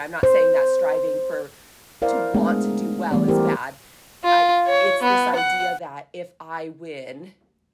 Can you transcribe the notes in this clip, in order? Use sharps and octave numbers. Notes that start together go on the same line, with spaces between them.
C5
E4 A#4 C5 D5 F5
G#3 A3 B3 D4 G#4
E3 G3 A3 B3 G4 D5
E4 G4 A4 A#4 C5
F4
C#5
B3
F#5